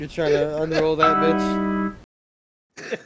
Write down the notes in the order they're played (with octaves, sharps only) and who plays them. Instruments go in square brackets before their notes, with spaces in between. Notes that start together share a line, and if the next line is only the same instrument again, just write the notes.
[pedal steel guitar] G3 D#4 E4 F#5 E6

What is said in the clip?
You're trying to unroll that bitch.